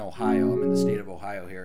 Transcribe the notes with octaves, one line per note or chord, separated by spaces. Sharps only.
B2 A3 C#4 F#4
B2 F#3 C#4 G#4